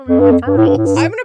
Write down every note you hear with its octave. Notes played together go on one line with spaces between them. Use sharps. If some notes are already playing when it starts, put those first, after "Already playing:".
F2
G2
F2
G2
A2
G2
A2
G2
A2